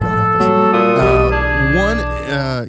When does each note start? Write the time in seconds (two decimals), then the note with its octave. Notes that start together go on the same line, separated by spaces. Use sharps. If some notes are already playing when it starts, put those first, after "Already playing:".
0.01 A2 F3 A4
0.40 F#3 G3 A#3
0.73 A#2 D#6
1.01 B1 E3 G3
1.32 D4 G#4